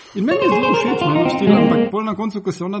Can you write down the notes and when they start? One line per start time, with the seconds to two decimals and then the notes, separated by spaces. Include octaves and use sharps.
0.31 C#5
0.42 C5
0.52 G#4
0.63 C5
0.74 A#4
0.88 F#4
1.01 F4
1.15 D#4
1.25 C4
1.47 G#3
1.53 C4
1.57 A#3